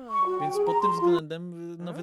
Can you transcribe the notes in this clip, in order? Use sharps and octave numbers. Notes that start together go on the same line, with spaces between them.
C#6
F#4
G5
G#4
A#5
C6
F4